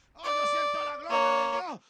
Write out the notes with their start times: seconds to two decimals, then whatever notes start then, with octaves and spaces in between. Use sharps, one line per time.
0.24 D5
1.09 A#3 C#5